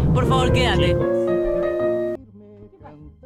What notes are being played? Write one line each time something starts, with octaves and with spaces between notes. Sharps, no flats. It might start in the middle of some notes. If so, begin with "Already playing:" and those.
A#2 A#4
C5
A#2 B4
F3 C5
A#2 C#5
F3 D#5
D5
F3
D#5
A#2 D#5